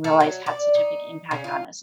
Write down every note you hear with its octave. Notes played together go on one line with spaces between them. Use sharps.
A3
F#3
D5
D#4
C#3
F4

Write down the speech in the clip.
realize had such a big impact on us.